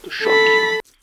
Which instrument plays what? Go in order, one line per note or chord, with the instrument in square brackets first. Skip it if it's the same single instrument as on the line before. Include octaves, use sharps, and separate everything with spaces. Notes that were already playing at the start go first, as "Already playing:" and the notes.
[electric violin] A4 B5